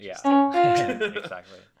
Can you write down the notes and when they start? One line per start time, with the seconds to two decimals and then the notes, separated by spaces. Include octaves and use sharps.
0.25 C#4
0.54 F4